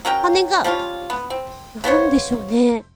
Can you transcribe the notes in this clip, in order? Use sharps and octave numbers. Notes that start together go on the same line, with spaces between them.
F#3 C#4 A#4 G5
F3 G3 C#4 F4
B3
C4
C#3 B3 C5 C#5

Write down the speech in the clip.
羽が、なんでしょうね。